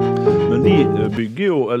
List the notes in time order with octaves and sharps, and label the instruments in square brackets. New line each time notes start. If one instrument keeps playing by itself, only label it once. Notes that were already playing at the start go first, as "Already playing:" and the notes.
Already playing: [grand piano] A#2 F3 G4
F#2 C#3 E3 G#4
G#2 E3 G3 G#4
G4
G#4
A2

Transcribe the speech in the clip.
Men vi eh, bygger jo